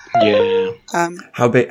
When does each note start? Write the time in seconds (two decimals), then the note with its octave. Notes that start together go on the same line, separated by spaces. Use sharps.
0.15 F5
0.21 E5
0.27 G#4
0.33 C5
0.40 A#4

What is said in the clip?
Yeah. Um, how big?